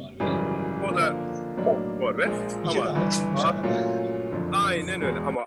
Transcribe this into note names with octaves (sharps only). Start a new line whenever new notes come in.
G#1 F#2 C#3 E3 G3
D3 F3 A#3
B1 A2 F#3 A#3 D4
A#1 A#2 F3 G#3
G1 G2 E3
A#2 F#3 A3 C#4 F4
F#1 F2 D3 F3
E1 E2 B2 G#3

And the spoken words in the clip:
var bir de. o da Evet. forvet. İki Ama tane çıkmış arada. Aynen öyle. Ama